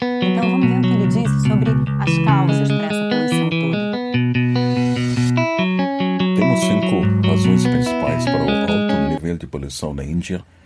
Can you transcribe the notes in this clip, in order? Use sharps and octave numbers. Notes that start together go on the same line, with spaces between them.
B3
F#3
F#3
B2
F#3
C#2
C#2
B2
C#2
C#2
E3
C#3
G#3
G#3
G#3
B3
E3
E3
G#3
B3
B2
B2
B3
B2
B2
B2
E4
F#3
C#4
F#3
F#3
E4
F#3
F#3
G#2
F#3
B2
B3
E4
B2
C#4
G#3
G#3
C#4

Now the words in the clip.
Então vamos ver o que ele disse sobre as causas para essa poluição toda. Temos cinco razões principais para o alto nível de poluição na Índia.